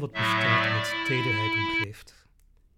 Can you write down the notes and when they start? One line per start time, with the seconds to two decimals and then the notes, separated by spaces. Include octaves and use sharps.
0.14 A2 F#3 A3 E5
0.52 D5
0.89 E4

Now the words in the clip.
wat bestaat met tederheid omgeeft.